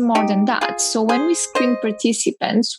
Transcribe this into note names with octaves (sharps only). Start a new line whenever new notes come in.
D#4 G4
F4 G#4
G#4 C5
C5 D#5